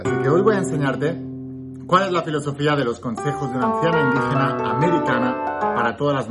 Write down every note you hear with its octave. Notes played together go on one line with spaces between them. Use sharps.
C3 F#4
G4
A3
A#4
B2
E5
A4
D4
C5
F#5
G#3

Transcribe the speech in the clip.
Así que hoy voy a enseñarte cuál es la filosofía de los consejos de una anciana indígena americana para todas las